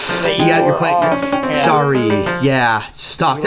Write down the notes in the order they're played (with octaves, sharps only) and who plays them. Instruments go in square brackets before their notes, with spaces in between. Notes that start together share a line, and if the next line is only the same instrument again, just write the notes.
[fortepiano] F3
G3
[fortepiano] G#3 [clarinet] G5
[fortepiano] G3
F3
C#4
C#4
[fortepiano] C#4 [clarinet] G5
[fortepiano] C4
C4
[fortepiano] A#3 [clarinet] G#5
[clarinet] G#4
A#4
[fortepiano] G#3 [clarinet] G#4
[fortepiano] G3
F3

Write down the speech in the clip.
That you were off, yeah. Sorry. Yeah, sucked.